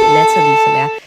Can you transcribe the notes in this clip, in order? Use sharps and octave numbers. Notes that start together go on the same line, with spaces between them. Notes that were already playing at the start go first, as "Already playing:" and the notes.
Already playing: A4
A4